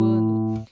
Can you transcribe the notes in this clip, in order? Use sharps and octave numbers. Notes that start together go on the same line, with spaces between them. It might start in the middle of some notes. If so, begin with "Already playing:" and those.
Already playing: A2